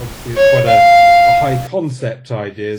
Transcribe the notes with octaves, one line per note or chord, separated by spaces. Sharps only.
C#5
F5